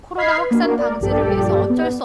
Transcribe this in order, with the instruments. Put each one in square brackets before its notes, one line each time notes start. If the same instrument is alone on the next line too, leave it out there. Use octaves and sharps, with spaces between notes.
[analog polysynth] D#5 B5 F6 G#6 B6 C7
B4
A#3 D4 F#4
A#4 D5
A#1 G2 A#2 G4 A4 D5
B3